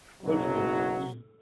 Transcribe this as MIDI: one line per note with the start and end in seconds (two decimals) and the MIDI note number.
0.23 1.08 30
0.23 1.08 35
0.23 1.08 54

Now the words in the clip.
כל שנייה.